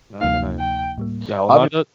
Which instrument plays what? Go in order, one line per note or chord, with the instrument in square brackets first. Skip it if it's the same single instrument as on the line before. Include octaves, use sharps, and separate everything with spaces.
[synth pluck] D2 C3 F3 A#3 D#4 [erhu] F5
[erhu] G5
[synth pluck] A2 G3 A#3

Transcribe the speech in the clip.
Aynen aynen. Ya onlar abi, da